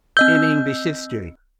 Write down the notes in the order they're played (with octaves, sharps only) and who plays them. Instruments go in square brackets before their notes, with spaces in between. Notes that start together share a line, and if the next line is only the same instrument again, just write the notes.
[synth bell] C4 D#5 E6 [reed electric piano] G6